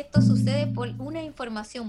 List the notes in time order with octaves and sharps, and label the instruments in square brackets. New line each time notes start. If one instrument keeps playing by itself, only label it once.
[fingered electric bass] A#2 F#3 G#3 C4